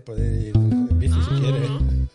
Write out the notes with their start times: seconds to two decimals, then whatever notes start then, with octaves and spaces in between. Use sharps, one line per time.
0.18 G1
0.55 A2
0.71 B3
0.90 E2
1.06 E2
1.30 C#3
1.80 C2